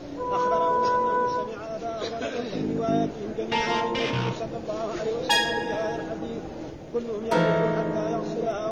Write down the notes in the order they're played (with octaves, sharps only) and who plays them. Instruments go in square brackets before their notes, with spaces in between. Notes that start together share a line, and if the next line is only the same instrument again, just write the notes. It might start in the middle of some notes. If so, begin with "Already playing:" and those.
[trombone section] A#1 B4
[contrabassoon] G#1
G#1
[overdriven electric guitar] A#3 [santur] A5 A#5
[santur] F4 A#4
[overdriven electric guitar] C4 D4
B1
[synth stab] G#5 A#5 G#6
[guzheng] E3 F3 G#3 A3 D#4